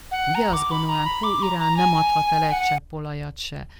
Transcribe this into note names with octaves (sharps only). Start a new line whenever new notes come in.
F#5
A#5
D6
B5
A#5
B5
D6
A#5
A#5
G#5
G#5
F#5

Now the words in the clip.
Ugye azt gondolnánk, hú, Irán nem adhat el egy csepp olajat se.